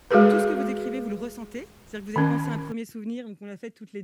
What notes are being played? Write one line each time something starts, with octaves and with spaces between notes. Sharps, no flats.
G#3 F#4 G#4 A4 B4
D#3 C#4